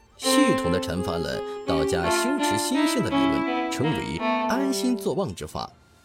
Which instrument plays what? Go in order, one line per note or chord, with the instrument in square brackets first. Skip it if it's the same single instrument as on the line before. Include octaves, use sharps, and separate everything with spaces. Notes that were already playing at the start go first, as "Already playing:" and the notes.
[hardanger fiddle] C4 [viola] A4
[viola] A4
G#4
G#4
[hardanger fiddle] C#4 [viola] G4
[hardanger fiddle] A3 [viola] F4
[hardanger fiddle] D4 [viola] F4
[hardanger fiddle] D#4 [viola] E4
[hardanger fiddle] C#4 [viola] E4
[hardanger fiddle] B3
A#3
[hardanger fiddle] A3 [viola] B3
[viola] G3